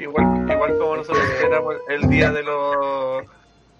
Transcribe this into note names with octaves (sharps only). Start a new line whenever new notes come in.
B1
D#5
A#4
C#6
B4
D1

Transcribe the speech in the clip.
Igual, igual como Es nosotros que- celebramos el día de los.